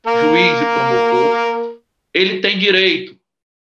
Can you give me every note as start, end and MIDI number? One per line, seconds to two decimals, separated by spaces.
0.07 1.72 58
0.07 1.72 70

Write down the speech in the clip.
juiz e promotor. Ele tem direito